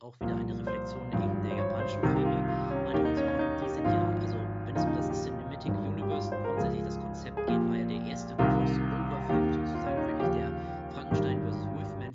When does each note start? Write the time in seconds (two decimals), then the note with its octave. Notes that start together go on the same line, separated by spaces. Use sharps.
0.21 C2 A#2 F3
0.67 C5
1.12 G#1 G2 F3
1.51 C5
1.58 C#5
1.80 C5
2.03 C2 C3 D#3
2.16 G4
2.25 F4
2.48 F4
2.70 C#4
2.94 D#2 D#3 G4
3.05 D#4
3.17 C#4
3.28 C#4
3.39 D#4
3.62 G4
3.78 D#4
3.84 G#1 G#2 F3 F4
4.75 D#2 C#3 F3 D#4
4.87 D#4
4.98 G4
5.10 G4
5.66 G#1 G2 D#3
6.02 G4
6.11 F4
6.32 C5
6.44 A#4
6.57 C#2 C#3 F3 G#4
7.37 G#4
7.47 A#1 A#2 F3 G4
8.38 C2 C3 D#3 F4
9.29 D#2 D#3 G4
9.74 F4
9.86 C#4
9.97 D#4
10.08 D#4
10.20 D#2 C#3 F3 G4
11.11 G#1 G2 D#3 G4